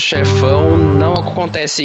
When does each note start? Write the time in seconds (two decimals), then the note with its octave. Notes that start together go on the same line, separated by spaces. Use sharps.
0.15 G2 C#3
0.48 E2
0.81 D#3
1.14 G#2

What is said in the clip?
chefão não acontece